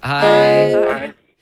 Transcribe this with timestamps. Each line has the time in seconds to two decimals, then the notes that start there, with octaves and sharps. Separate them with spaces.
0.22 G#3 F4
0.53 G#4 C5 D#5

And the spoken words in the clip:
Hej. Hej.